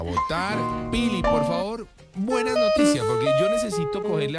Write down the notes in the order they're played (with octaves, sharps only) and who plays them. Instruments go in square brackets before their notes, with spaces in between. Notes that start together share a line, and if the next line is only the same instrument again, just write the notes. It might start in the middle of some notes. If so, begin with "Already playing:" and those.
[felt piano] C6
[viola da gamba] A#2 D#3 F#4
A#3 B3
[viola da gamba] A#3 C4 [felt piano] D5 A5
[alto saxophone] A4
D#5
D4
A4
D#5
G#4
G#3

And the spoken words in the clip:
votar. Pili, por favor, buenas noticias, porque yo necesito cogerle